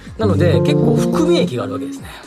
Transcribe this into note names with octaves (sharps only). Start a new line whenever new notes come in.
G2
D3
F3
D3
A#3
F3
F3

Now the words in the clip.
なので結構含み益があるわけですね。